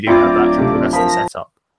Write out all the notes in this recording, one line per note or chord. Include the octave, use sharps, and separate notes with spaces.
D1 C4 E4 F4 D5 A#5 D6
C3 A3
F3 A#4 B5 B6
A#6